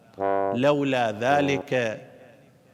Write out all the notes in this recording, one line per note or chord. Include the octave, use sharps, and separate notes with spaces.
G2
F#2